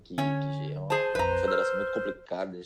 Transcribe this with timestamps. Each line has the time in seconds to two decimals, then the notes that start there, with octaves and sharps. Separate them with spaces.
0.18 D3 C#4 C#5
0.90 G#4 C5 A5
1.15 A#1 F2 B4 A#5
1.48 E6 F6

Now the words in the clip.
Que, que é uma, uma confederação muito complicada.